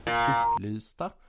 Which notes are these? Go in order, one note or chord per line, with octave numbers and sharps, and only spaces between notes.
A#2